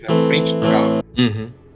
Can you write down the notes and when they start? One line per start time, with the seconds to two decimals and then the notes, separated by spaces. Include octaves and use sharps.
0.09 E3 A3 C4
0.62 A2 E3 A3 C4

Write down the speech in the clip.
na frente do carro Uhum.